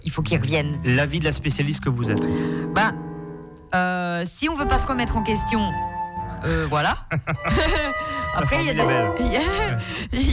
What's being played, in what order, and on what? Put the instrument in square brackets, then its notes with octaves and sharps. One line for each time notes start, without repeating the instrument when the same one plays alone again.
[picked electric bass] G#2
E2
D3
C2
G3
[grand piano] E2 D3 D#3 G#3 B3
[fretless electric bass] D#2 A2 [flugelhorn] G4
[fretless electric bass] D#1 D2 C#3 [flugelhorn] A5
[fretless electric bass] A#1 G2
F3
A1 F#2
[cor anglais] D5 [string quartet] B5
[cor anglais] D#5
[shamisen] E3 G3 F4 [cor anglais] F5
[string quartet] F#3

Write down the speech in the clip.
il faut qu'il revienne. L'avis de la spécialiste que vous êtes? Ben, euh, si on veut pas se remettre en question. Euh, voilà. Après, il y a formule est des, belle. il y a, il